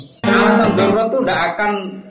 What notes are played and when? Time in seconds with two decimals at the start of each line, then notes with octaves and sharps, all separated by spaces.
0.24 G3 G#3 A#3
0.64 G2 F3
0.78 G2 A3 C4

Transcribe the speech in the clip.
Alasan darurat itu tidak akan